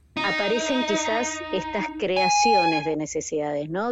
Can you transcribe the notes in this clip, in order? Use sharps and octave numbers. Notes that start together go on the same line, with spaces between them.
D#4
G#5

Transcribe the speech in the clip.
aparecen quizás estas creaciones de necesidades, ¿no?